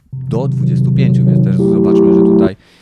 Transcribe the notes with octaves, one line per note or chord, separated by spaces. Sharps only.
C3
D#3 F#3
C3
D#3 F#3
C3
D#3 F#3
C3
D#3 F#3
F#3
A3 E4 G4
F#3
A3 E4 G4
F#3
A3 E4 G4